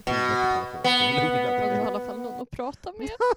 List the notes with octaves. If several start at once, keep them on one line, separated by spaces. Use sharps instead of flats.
B2
B3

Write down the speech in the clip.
Tove på telefon, så hon lugnade Ja, du mig. har i alla fall någon att prata med.